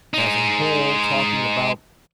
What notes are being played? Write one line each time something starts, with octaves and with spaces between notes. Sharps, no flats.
G#3 D#4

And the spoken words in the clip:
as a whole, talking about